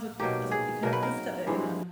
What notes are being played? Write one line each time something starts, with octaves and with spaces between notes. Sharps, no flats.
B2 F#3 A#3 D#4 G4
G#4
B2 F#3 A#3 D#4 A#4
B4
A#4
G2 E3 G#3 C4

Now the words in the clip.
so, also ich kann auch Düfte erinnern.